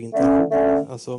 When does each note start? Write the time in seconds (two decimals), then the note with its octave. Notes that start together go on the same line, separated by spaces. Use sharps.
0.14 D3 A3 C#4
0.50 D3 A3 C#4